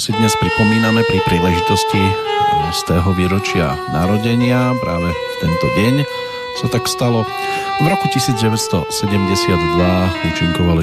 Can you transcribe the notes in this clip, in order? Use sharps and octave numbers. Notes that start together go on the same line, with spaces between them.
A4
A#4
A4
A4
A4
G#4
G4
F#4
F#4
B4
C5
B4
C5
B4
F#4
G4
G4
A4
F4
E4
D#4